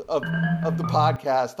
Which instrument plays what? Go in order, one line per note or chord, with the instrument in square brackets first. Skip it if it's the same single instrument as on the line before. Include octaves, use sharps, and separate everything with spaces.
[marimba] E3
E3
F3
E3
B2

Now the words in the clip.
of of the podcast